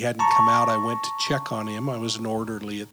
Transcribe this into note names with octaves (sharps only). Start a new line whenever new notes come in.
A5 A#5 C#6